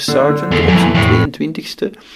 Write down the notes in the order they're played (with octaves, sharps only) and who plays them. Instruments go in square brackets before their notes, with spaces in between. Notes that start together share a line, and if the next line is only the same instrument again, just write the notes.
[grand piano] D3
D3
[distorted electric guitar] E2 [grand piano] A3
[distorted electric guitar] F#2
[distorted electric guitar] F2 [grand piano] E3
[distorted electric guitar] E2 [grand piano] A2